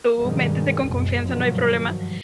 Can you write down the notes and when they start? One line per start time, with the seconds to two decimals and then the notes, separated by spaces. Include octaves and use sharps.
0.20 G2 B2 D#3 F3 G3 G#3
0.84 F#1 C#2 B2 G#3
1.24 G2 B2 D#3 F3 F#3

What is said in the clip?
tú métete con confianza, no hay problema,